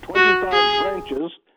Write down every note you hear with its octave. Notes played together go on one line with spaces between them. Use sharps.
F#4
G#4